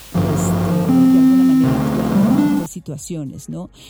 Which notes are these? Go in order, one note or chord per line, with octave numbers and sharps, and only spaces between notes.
A1 G2 D3 F3
C4
D2 C3
G3
A3
C4
D4